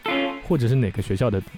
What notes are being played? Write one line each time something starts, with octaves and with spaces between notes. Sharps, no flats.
C#4 F4 A4